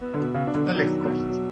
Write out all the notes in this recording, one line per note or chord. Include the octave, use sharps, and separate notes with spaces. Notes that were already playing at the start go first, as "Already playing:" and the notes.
Already playing: B3
D3
B2
C#3
D4
D3
D#3 F#3
B2
F#3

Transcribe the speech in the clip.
Да, легко.